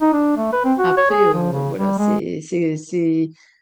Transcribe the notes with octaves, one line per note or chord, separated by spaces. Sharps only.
D#4
D4
A3
B4
C4
F#4
C#5
G#4
F3
C#3
G3
G#3